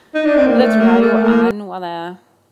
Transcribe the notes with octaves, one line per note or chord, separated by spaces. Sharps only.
D#4
D4
C4
A#3
A3
A#3
A3
A3
A#3